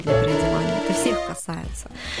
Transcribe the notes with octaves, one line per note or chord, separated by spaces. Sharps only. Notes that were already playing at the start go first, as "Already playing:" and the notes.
A#2 D4 A4 C#5
D4 E4 A#4
F4 D#5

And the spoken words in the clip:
для переодевания. Это всех касается.